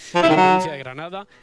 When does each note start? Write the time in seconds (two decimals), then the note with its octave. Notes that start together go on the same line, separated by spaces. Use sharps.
0.15 F3
0.22 E4
0.29 D#3
0.37 F#3